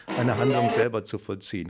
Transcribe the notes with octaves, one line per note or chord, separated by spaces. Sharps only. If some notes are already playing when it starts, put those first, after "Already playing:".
C2 F#3
C#2
G#4
C#5 F5
A#3 A4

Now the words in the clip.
eine Handlung selber zu vollziehen.